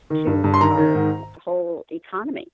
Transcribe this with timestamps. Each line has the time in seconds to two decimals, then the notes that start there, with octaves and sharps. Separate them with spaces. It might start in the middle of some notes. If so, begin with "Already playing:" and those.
0.10 D#3
0.27 G2
0.44 G2
0.54 C6
0.61 D#3 A#5
0.78 D#3
0.95 G#2